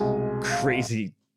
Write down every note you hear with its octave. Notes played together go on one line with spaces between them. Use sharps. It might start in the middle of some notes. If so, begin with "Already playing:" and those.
Already playing: C2 B2 G#3 G#5
F5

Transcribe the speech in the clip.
crazy